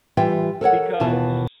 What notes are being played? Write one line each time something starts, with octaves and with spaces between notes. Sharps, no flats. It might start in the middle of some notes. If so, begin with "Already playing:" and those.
E3 G3 F4 E5 G5
A4 A#4 C#5 F#5
D#2 B2 E3 F4 A5